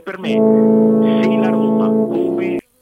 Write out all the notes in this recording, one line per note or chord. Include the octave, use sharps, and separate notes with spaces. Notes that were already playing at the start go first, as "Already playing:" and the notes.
C#3 E3 A3
B2 F#3 A3 C#4 F4